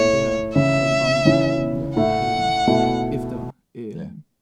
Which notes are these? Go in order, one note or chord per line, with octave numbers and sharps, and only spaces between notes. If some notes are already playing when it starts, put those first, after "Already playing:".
Already playing: A2 A3 E4 C#5
C#3 E3 C#4 E4 E5
C#3 E3 C#4
A2 A3 E4 F#5
B2 A3 E4